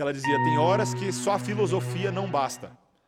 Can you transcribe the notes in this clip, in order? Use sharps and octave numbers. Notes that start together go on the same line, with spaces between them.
B2 A#5